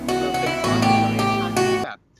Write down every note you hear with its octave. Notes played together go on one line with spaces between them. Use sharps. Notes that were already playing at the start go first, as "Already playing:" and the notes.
Already playing: C#2 C#3 E3 B3 E4
F#4
F#4
E4
A1 A2 E3 B3 F#4
G4
G4
F#4